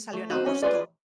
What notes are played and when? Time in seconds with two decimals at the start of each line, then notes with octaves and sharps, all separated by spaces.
0.13 A3
0.30 C4 D#4 F#4
0.46 C#4
0.62 F4 G#4 B4 D5